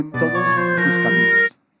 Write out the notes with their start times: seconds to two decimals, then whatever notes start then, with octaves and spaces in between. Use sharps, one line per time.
0.14 B2 D5
0.35 C#5
0.46 F3
0.57 C5
0.77 F3 A#4
1.09 G3